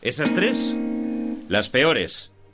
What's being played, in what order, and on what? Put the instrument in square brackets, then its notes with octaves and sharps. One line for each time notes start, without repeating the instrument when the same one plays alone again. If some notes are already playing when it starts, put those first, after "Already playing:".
[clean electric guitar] A#3 C4 C#4 D#4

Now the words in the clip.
¿Esas tres? Las peores.